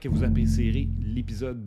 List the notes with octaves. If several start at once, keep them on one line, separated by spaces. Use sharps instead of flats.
F1 D#3 A3